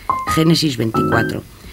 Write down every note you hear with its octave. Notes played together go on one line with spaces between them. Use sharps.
C6
D#6
F#2 D#3 F#3 A3 C4 E6
G6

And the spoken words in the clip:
Génesis 24.